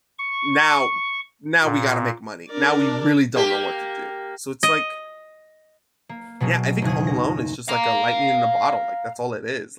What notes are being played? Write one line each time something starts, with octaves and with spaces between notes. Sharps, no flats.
C#6
A#2
D4 A#4 D5
A#3 G4
D#5
A#3
B2 F#3 G#3 A#3
F#1 D#2 G#4
G#3 A#6
F5 A#5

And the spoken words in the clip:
now now we got to make money. Now we really don't know what to do." So it's like yeah, I think Home Alone is just like a lightning in a bottle. Like that's all it is.